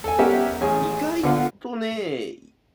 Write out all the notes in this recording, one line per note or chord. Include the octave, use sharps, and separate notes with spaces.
A4 G#5
G3 B3 C#4 G4 A#4 E5
A1 G#4 G#5
D3 B3 F4